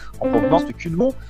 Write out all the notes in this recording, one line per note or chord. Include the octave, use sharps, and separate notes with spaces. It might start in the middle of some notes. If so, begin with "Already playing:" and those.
C4
D4
C4
D4